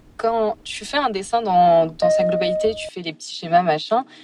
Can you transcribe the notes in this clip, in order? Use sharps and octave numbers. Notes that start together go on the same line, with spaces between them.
D#5